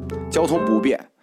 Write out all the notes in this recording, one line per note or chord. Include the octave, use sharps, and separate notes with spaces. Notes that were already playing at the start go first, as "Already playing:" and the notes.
Already playing: E2 C3 F#3
A4
A4
A2 G3 C5